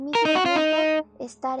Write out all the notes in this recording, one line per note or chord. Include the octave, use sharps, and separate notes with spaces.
A#4
D#4
F#4
F4
D#4